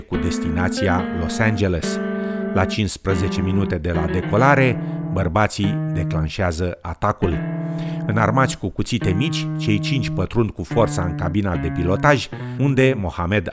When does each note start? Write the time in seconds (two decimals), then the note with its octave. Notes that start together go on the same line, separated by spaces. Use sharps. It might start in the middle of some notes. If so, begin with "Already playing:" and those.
0.14 A3 B3
0.77 C4
0.88 B3
0.98 G#3 A#3
1.83 G3 A3
3.10 F3 G3
3.95 E3 F#3
4.08 E3 F#3
4.22 D#3 F3
4.36 D3 E3
5.64 D#3
7.23 F3
7.32 D3 E3
9.01 D#3
10.71 D3
11.55 C#3
12.32 A#2
12.40 B2